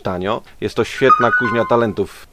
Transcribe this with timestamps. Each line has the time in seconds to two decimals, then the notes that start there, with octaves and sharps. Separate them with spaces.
0.98 F#6
1.09 D#6
1.21 F#6
1.33 F#6
1.45 C6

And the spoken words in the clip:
tanio. Jest to świetna kuźnia talentów,